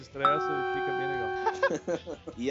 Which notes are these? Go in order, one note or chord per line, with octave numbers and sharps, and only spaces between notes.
F#4 G5 E6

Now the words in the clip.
estressa e fica bem legal. E